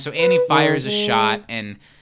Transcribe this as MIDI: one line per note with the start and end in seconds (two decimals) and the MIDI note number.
0.17 0.43 71
0.50 0.75 51
0.85 1.36 56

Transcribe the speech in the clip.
So Annie fires a shot and